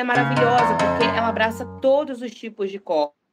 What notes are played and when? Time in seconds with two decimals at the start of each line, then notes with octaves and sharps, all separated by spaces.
0.15 C#3
0.36 G#2
0.58 E2
0.79 F2
1.00 F#2